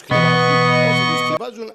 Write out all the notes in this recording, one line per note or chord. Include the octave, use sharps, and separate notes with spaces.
B2 E3 B3 D#5 C#6